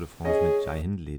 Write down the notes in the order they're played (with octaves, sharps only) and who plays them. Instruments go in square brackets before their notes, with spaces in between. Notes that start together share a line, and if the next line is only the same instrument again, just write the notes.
[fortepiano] C#4 D#5 [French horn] G#4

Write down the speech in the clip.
de France mit Jai Hindley